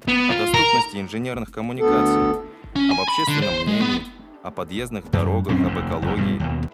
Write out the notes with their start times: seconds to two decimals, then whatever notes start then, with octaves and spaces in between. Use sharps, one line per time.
0.08 B3
0.30 F4
0.54 A#4 A#5
1.80 D2 B3 A4
2.76 C#4
2.91 G#5
3.08 B5
3.28 D3
3.42 C5
3.67 G#3
3.81 B3
5.13 F#2
5.48 A#1 F#2 C4 C#4
5.64 F1 D#2
6.02 F#1 E2
6.17 G2 B2 F#3 G3
6.40 D#2 B2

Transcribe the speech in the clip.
о доступности инженерных коммуникаций, об общественном мнении, о подъездных дорогах, об экологии,